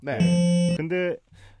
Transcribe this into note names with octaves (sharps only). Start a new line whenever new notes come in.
F3